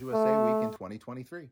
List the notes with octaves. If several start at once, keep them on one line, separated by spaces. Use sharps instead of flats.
A3